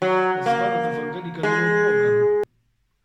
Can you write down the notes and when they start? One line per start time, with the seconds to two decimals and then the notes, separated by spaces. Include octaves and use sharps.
0.02 F#3
0.46 A#3
1.43 G#3